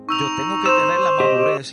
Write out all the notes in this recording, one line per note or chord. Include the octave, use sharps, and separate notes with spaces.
D#4 C#6 E6 F7
C5 E6 E7
G4 D#5